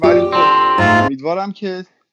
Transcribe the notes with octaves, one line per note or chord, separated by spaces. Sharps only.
F4 G4 D5
D3 C4
G#2 A3 F4